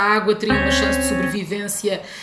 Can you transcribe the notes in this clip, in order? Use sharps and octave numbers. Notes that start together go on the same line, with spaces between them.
D2 C4 C#4 C#5